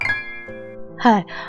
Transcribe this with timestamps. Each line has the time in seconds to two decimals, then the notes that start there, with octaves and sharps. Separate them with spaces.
0.01 D7
0.05 C7
0.09 G#6